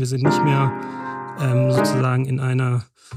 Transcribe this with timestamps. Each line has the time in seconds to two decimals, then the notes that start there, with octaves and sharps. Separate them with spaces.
0.25 C3 F3 G#3 D4 A#4
0.62 A#4
1.00 C5
1.38 D5
1.75 D3 G#3 D#4 D#5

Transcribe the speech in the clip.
Wir sind nicht mehr ähm, sozusagen in einer